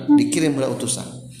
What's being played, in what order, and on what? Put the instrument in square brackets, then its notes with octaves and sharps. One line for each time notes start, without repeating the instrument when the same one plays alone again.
[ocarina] D4